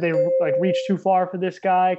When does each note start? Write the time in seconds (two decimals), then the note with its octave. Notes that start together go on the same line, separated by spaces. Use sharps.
0.14 C5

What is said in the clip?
they like reach too far for this guy?